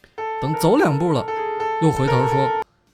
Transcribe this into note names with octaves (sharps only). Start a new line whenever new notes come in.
A4
A4
A#4
A#4
A4
A4
A4
G#4
A4
A4
A#4
A4
A4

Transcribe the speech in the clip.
等走两步了，又回头说